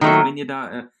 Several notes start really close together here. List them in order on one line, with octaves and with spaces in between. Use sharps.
D#3 A3 F#3